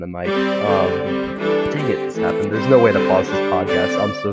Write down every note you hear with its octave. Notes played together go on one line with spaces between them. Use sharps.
G3 C4 D5
D3 G3 C4
G3 C4
E3 G3 D4 A4
D3 C4 G4
E3 A3 C4 A4
G3 C4 C5
D3 G3 C4
G3 D4
D3 C4 D5